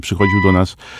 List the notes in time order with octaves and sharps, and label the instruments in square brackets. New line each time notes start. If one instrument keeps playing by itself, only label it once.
[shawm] B5